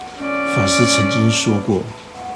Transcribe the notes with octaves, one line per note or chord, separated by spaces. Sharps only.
C#4 D5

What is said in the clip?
法师曾经说过，